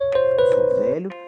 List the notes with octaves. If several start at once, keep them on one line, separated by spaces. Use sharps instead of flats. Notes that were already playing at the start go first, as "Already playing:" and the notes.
Already playing: C#5
C5
B4